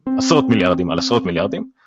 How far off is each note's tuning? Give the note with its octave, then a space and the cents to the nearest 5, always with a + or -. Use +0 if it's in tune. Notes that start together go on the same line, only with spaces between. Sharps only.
C4 +5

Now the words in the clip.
עשרות מיליארדים על עשרות מיליארדים,